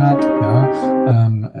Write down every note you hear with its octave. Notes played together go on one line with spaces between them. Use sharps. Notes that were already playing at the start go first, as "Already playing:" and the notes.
Already playing: D#4
C#4
D#4
C#4
D#4
G4
C4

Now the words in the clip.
hat. Ja, ähm,